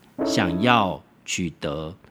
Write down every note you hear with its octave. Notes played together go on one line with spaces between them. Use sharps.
C#4 D#4 E4 A4 C#5 E5